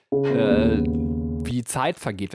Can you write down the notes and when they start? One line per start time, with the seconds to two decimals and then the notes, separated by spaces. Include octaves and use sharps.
0.12 C#3
0.30 B3
0.49 D#2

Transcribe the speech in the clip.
äh, wie Zeit vergeht.